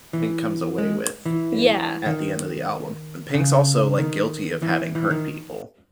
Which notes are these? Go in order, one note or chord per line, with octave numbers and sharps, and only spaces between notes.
E3
G#3
E3
D#3
C#3
D#3
E3
E3
D#3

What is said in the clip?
Pink comes away with. in- Yeah. At the end of the album, Pink's also like guilty of having hurt people,